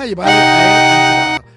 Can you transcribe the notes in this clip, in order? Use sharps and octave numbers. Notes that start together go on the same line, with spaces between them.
C3 D#4 D#5 F#5 G5